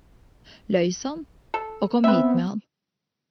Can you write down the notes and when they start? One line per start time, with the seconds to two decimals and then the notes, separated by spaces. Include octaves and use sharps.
1.54 A4
2.04 B3 C4 B4 E5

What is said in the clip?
Løys han, og kom hit med han.